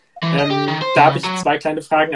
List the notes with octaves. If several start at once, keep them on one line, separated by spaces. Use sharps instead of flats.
E3
D#5
G4
D#3
C5
C#3
F#3